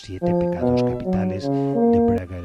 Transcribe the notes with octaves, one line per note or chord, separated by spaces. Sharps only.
F3
B2
F#3
C#3
A#3